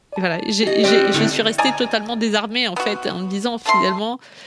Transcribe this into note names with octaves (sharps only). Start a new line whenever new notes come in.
D5 A5
G4 D#5 G#5
G3 C4 G4 D5 F#6
A2 D3 A3 C4 E4
D5 D#5 G#5 A#5
B3 F#4
D3 A3 C6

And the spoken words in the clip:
Voilà, je suis restée totalement désarmée en fait, en me disant finalement,